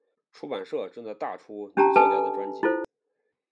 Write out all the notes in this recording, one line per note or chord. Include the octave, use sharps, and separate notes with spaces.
C#4 D4 G4 A5 A#5
A4 B4 D#5 G#5 A5
E4 F4 A4 C5